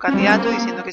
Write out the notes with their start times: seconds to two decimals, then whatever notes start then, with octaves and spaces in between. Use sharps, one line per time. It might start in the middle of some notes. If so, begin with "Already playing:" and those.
0.08 C#4
0.14 G3
0.20 C4
0.26 A#3